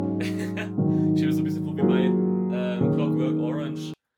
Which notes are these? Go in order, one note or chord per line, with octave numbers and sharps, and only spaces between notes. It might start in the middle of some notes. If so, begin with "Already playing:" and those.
Already playing: G#2 F#3 C#4 G#4
G#2 D#3 F#3
F#3 A#3 F4 G#4
D#3 A#3 C#4 G#4